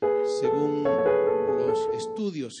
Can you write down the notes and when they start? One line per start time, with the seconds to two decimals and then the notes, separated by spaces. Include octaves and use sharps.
0.02 G#4 B4
0.44 A4
0.85 A4 C#5
0.98 C#5
1.06 G#4 B4
1.27 A4
1.48 G#4
1.68 A4
1.88 A4